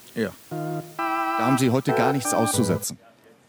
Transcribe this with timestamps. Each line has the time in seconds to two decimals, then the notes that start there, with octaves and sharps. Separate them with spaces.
0.51 D#3 F4
0.99 E4 G5 B5 D6 E6
1.89 F#4 A4 B4 E5 G5
2.25 D4 G5 D6
2.54 G#2 B4